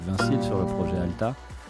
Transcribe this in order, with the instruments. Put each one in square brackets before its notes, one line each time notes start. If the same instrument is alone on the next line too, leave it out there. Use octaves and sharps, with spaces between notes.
[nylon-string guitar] A#2 [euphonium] G3 [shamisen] F4 F#4 F5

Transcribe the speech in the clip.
Vincile sur le projet Alta